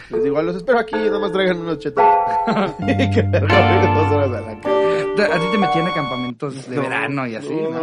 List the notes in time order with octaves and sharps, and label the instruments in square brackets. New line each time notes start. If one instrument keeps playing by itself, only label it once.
[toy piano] A4
D#4 A4 C5
G#4 B4 C5 F5 G5 A5
[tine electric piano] G2 [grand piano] F5
[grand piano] A#3 G#4 F#5 [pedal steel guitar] D4 A4 [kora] F4 D5
[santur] D4 [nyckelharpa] G4
[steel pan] A#4 [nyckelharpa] C#6
[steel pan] F#5